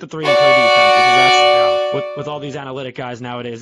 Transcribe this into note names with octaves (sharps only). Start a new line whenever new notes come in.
F#4 D5